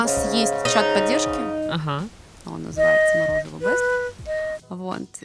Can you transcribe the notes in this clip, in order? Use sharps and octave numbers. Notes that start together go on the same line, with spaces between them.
G#2 C#3
D#4
D#5
B4
D#5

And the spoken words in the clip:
нас есть чат поддержки, Ага. он называется Морозова Бест. Вот.